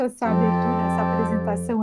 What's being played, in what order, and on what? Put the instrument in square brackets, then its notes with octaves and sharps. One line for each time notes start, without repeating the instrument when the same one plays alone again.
[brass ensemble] F2 [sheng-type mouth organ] C4 G4 A4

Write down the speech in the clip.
essa abertura, essa apresentação